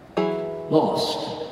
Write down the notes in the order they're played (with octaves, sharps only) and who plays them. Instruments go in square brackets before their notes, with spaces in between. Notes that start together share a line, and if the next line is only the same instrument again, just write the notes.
[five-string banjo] E3 F#3 E4 G#4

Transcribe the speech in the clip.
lost